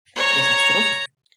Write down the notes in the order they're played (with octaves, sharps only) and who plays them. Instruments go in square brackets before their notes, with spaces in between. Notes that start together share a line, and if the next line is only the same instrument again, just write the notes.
[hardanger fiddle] C#5 A#5